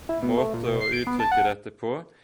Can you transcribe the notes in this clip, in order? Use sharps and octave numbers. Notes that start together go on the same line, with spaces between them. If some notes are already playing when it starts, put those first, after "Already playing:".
E4
B2
A3
A#2
B2
C7
D7
B3
A5
F#5